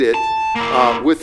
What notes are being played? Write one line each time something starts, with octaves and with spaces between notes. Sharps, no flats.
A5
A#3 E4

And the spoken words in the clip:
it uh, with